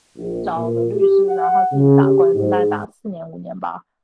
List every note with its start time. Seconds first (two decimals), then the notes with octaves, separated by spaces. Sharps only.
0.17 A#1
0.56 A#2
0.96 G4
1.28 F#5
1.72 C#3
2.02 G4
2.34 G#2